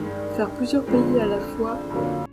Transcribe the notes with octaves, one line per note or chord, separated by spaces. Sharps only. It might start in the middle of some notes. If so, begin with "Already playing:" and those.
Already playing: G2 D#3 G#3
F2 D3 F3 G#3 C4
F2 D3 F#3 A#3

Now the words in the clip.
faire plusieurs pays à la fois.